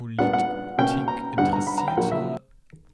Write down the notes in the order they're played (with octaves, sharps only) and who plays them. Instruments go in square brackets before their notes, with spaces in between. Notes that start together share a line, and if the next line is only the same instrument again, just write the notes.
[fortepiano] A#2 G3 B3 D4 F#5
F#5
B2 A#3 C#4 G5
A#5
G2 D3 G3 B3 F#5
A#5
B5
A#5
G5
A#1 A#2 F#3 A#3 F#5
E5